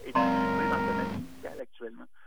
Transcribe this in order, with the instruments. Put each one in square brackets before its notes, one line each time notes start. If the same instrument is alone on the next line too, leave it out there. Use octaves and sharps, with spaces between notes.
[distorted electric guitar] C#2 F#2 [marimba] C4 F5 [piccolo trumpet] A#4 [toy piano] D5 A#5 C6